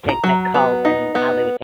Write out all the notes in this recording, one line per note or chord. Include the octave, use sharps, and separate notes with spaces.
A#5
F#3
B3
D#4
B3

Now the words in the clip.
satanic cult and how they were